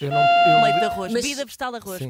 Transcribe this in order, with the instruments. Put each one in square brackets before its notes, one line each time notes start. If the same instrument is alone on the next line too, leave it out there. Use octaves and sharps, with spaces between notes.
[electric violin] F5